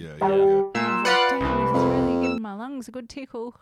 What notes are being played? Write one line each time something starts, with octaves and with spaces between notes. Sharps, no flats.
G3
A#2 E6
F4 B4 D5 F#5
C2 E3
F2
E6